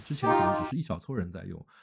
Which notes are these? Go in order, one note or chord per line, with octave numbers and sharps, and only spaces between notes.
D#4 F4 G4